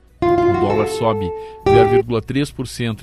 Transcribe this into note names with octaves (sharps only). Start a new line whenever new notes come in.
F4
F4
F#4
A4
G4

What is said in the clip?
O dólar sobe 0,3%